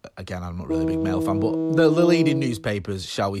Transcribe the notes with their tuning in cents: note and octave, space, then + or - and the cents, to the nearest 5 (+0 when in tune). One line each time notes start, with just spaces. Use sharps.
E3 -40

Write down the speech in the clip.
Again, I'm not really a big Mail fan, but the, the leading newspapers, shall we